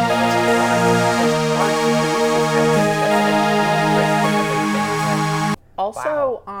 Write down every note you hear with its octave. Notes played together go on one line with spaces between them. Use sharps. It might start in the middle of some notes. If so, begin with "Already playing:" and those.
Already playing: A#2 F3 A#3 F5 A#5
D#5 G#5
A#4 D#5
A#4 D#5
D#3 A#3
G#5 C#6
D#3 G#3 D#5 G#5
F5 A#5
D#3 G#3 G#5 C#6
G#5 C#6